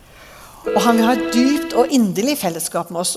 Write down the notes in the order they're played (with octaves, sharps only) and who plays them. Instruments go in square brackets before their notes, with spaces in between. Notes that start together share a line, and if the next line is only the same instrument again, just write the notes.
[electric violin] E4 [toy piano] A4 B4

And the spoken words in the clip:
Og han vil ha et dypt og inderlig fellesskap med oss.